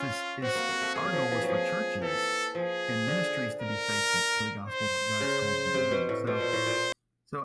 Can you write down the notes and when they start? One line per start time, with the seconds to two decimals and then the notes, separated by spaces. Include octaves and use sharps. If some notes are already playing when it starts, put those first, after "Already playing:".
Already playing: C#4 F4
0.42 C4 F#4
0.55 A#3
0.69 A#3
0.82 A3
0.95 A#3 G#4
1.05 F#3
1.13 F3
1.31 E3
1.43 F#3
1.48 F3 G#4
2.02 E3 A4
2.55 F3 G#4
3.08 D3
3.61 A#4
4.67 C5
5.21 C#3
5.74 C3
5.91 B2
6.09 A2
6.27 B2 C5
6.40 A#2
6.53 A2
6.66 A#2